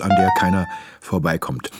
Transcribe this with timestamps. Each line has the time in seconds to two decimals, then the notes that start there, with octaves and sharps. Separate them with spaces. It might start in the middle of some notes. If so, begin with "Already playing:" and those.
0.10 F5
0.19 F#5
0.28 A#5
0.37 A5